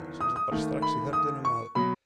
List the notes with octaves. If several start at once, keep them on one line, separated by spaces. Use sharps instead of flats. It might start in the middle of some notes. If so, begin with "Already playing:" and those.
Already playing: F#1 E2 D#3
D#6
D#6
D#2 D#3 A3
B5
D#6
C#6
B2 F#3 B5